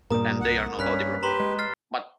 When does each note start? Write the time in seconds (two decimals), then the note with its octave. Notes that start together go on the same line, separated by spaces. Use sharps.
0.10 G2 A#2 G3 A#3 A#5 D#6
0.41 C2 F#5
0.79 G2 C#4 B5 F#6 B6
1.23 G4 B4 A#5 C6 G7
1.40 G#3
1.59 F6 A6 C7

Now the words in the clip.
and they are nobody bro but